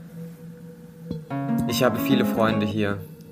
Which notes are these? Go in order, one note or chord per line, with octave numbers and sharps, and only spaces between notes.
C#3
A#3
C6
E4
C#4
G#3
C4
G#3
C#5